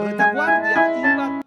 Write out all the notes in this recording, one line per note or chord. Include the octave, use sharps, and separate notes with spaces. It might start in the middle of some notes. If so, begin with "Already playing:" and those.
Already playing: G#3
G#3 G#5
F#5
E4 G#5
A5
E4 G#5
C#4 A5